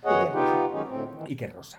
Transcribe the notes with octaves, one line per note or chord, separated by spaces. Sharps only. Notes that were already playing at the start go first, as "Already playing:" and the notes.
F#2 B3 G#4 C#5 D#5 F#5
B3 D#4 F4 G4
F#2 D#3 G#3 C#4 D#4
D2 A2 C4
D#3 E3